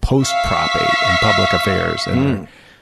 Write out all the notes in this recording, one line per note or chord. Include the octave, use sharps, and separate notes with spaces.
E5 F5 C#6 E6 B6